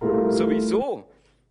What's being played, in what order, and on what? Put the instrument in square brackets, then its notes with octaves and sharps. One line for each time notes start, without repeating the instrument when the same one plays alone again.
[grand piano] G3 A3 E4 F4 A#4